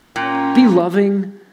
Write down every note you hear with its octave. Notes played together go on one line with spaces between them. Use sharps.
A#2 C#4 F4 G5 A#5